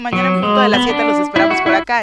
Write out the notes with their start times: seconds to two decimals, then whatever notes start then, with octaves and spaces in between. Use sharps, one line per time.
0.13 F#3
0.43 G#3
0.74 B3
0.90 D4
1.36 E4
1.50 F#4
1.66 E4